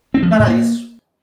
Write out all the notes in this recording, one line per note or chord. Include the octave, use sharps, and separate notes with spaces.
C4
F3
A3
A2
A#3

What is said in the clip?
E para isso,